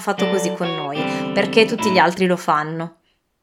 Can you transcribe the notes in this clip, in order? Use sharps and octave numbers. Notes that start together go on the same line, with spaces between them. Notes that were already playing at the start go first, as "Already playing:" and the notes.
F#3 F#4 A4 D5
F#4 C#5
E2 D3 G3 C4 G4
F#2 A2 F#3 D#4 E4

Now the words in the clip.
fatto così con noi, perché tutti gli altri lo fanno.